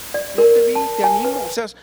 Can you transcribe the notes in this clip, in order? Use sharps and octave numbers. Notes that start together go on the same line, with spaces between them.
D5
A#4
A5
G#5
B4